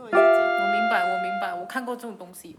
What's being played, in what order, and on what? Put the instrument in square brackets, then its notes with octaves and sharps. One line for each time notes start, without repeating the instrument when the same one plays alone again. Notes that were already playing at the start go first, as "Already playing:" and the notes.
[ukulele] F4 G4 E5 [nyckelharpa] F5